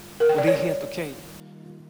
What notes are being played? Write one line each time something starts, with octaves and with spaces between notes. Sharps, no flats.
A#4
G5
D5
C#5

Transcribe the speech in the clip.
och det är helt okej. Okay.